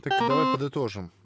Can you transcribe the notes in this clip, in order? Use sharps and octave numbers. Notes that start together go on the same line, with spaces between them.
G4
A#3
C4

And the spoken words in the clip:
Так давай подытожим.